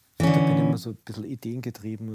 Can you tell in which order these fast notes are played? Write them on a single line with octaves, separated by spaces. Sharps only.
E3 C#4 D3